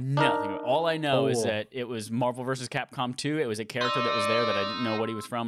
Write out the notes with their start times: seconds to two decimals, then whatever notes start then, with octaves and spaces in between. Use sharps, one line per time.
0.17 D4 D#4 A#4
3.81 D#4 D5 C6 E6